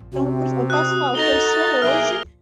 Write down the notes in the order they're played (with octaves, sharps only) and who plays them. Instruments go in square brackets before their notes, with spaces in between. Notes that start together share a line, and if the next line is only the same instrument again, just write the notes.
[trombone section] C3 [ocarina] F#4
[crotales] D#6 F#6
[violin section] D#4 F#4 A6 [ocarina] A4 [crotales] A#6 F7 G7
[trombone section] B1 [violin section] A#3 G#4 D6 [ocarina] E5 [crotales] F6